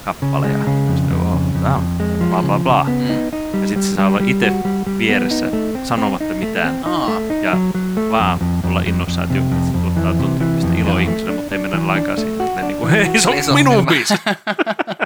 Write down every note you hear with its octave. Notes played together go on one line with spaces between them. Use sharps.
C#3
G#3
C#3
F2
F2
C#3
F2
F2
G#3
F3
C#3
C#3
B3
D#4
D#4
G3
G3
G3
G3
F#4
G3
G3
B3
D#4
A3
C4
C4
D#4
A3
C4
D#4
A3
D#4
F#3
F#3
A3
F2
F2
F2
F2
F2
C3
F2
F2
E3
C3
E3
F2
E3
A3
D4
D4
E3
D4
A3
F#4
D4
E3
F#4
F#4
C#3